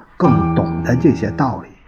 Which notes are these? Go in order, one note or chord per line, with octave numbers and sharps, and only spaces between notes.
E2 G5 D6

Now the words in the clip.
更懂得这些道理，